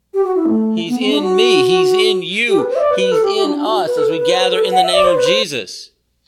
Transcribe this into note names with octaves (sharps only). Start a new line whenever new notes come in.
G4
F#4
E4
A3
B3
C4
D4
F#4
G4
B4
C5
E5
D5
B4
B4
A4
G4
G4
D4
D4
F#4
B4
A4
B4
B4
C5
B4
A4
B4
F#5
E5
D5
C5
B4
C5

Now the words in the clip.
He's in me. He's in you. He's in us as we gather in the name of Jesus.